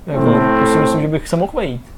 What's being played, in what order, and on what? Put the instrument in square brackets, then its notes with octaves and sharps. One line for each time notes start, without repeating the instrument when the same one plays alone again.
[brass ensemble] A2 A3 C4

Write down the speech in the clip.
Jako, hmm. To si myslím, že bych se mohl vejít.